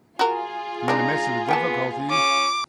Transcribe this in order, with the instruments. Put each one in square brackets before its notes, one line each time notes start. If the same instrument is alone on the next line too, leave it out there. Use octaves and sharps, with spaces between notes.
[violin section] F4 G#4 [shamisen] F#4 A#4
[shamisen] G#3 D4 D#4 [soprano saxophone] A#5
[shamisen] A#3 G5 A5 [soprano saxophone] B3
[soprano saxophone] C#4 [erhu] D6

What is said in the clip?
And in the midst of the difficulty,